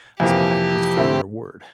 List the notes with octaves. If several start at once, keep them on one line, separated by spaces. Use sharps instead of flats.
F2 C3 E3 A#3 G4
D3 A3 C4 E4